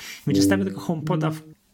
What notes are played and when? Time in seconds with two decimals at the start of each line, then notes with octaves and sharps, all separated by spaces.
0.29 G2
1.02 D#3